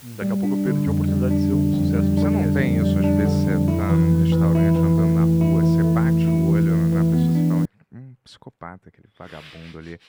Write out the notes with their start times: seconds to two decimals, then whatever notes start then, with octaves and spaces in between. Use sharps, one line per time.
0.22 G3
0.44 D4
0.66 D3
0.87 F2
1.08 G3
1.31 D4
1.51 D3
1.73 F2
1.95 G3
2.17 D4
2.38 D3
2.60 F2
2.82 G3
3.04 D4
3.25 D3
3.47 F2
3.68 E4
3.89 E3
4.11 A3
4.32 E3
4.55 E4
4.75 E3
4.98 A3
5.19 E3
5.41 E4
5.63 E3
5.84 A3
6.05 E3
6.28 E4
6.48 E3
6.70 A3
6.92 E3
7.14 B3
7.35 D4